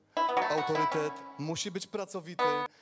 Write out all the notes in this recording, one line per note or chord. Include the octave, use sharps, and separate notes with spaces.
E4
B3
F#3
A3
F#4
E4
C#4
B3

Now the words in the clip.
autorytet musi być pracowity.